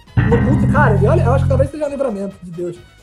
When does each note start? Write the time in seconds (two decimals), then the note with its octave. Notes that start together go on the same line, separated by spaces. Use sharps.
0.17 A#1 F#2 D3
0.31 E1 C2 A2 G#3
0.86 F1